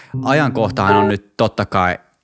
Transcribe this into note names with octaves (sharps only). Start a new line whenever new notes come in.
C3
G4 G#4 D#5 A5 F6